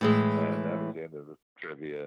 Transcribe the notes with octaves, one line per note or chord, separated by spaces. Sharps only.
A2 E3 G#3